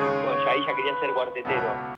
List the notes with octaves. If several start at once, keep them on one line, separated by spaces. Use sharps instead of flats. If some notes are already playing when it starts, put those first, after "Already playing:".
Already playing: D#2 C#3 G#3 C#4 G#4
C#5
B4
C#2 B2 F#3 B3 E4 A4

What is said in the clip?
bueno, ya ahí ya quería ser cuartetero.